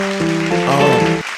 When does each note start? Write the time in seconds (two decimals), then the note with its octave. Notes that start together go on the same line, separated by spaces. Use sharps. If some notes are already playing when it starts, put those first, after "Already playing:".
Already playing: G3
0.20 E3
0.50 F3 A4
0.80 G3 A4
1.01 E3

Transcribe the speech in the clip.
um,